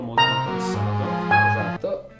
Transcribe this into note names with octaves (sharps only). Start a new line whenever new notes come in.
C3 A#5
F#3 A#3
G#2
F3 G#3
G#2 G#5
F3